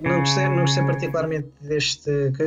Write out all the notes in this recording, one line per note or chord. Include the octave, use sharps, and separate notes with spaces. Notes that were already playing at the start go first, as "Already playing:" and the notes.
C#3